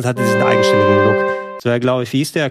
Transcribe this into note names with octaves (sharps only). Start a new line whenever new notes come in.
G3 C5